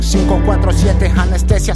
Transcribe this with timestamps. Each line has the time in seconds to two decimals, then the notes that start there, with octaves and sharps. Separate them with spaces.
0.11 F#2 E3 D4